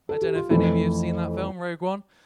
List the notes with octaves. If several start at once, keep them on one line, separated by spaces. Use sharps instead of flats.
A4
G4
F4
F2 E3 A3 E4